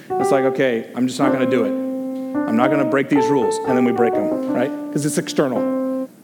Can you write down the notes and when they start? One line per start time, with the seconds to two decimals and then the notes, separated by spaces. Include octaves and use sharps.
0.10 F#4
0.20 G4
1.22 D4
1.27 C4
2.35 D4
2.62 D#4
3.16 A4
3.42 A4
3.64 A4
3.68 G4
3.96 F#4
4.13 D#4
4.31 C4
4.48 D4
5.56 C4